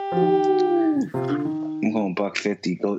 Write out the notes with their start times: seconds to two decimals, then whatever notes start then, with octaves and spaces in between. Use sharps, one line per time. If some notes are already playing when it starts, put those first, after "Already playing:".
Already playing: G4
0.12 F3
0.22 D#3
1.14 C3 F4
1.30 D3
1.45 D#3